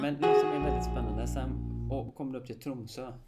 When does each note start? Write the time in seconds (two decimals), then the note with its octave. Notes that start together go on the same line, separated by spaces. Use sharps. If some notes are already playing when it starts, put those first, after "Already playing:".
0.22 F#4 G#4
0.62 A#1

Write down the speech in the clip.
Men något som är väldigt spännande. Sen och kom du upp till Tromsö.